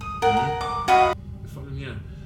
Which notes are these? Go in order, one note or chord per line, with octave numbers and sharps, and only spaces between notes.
D#6
A#4 F#5
A#5
D6
F#4 D#5 F5 B5